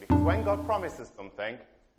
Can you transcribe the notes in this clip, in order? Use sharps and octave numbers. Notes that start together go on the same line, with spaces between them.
F2 A2 D4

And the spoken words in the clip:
Because when God promises something,